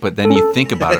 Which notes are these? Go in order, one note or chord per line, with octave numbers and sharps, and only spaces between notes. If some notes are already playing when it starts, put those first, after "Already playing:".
A4
C#4
A4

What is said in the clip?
but then you think about